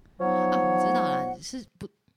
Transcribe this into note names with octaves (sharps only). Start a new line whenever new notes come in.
F3 F#3 B3 D#4 C#5 F#5